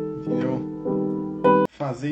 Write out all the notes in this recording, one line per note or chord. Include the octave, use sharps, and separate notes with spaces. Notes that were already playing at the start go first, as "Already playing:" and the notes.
Already playing: D#3 G3 A4
D#3 G3 B3
D#3 G3 B3
D#3 G3 B3 B4